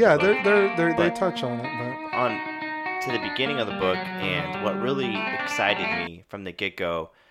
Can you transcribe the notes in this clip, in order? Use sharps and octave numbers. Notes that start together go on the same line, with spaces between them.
D4
C4
A3
A#3
D#4
F#4
D#4
D#4
D#4
F#4
D#4
D4
A#3
G3
F#3
F#3
F#3
D3
F#3
G3
G3
A3
C4
D4
D4
F#3
G3
A3
A#3